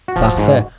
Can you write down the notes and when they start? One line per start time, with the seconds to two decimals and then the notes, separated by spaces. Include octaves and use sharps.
0.08 F#4
0.16 F3
0.38 G#2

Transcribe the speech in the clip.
Parfait.